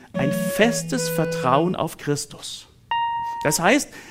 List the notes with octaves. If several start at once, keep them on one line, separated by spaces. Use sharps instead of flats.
E3 F#3 A3 C#5
E3
B4
A#5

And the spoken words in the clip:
ein festes Vertrauen auf Christus. Das heißt,